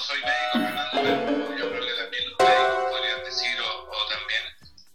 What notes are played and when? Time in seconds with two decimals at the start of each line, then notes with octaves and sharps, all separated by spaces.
0.23 D#5 F#5 E6
0.93 C4 G#4 A4 F5
1.07 A#3 C#4 A4 B4
1.27 C#4 D4
1.63 A#4 B4
2.39 F#4 G4 C5 E5 F#5